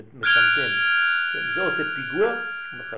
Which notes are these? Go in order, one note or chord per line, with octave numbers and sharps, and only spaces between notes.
F6 F#6 G#6 D7 F7 G7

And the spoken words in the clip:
מטמטם. כן? זה עושה פיגוע, אומר לך,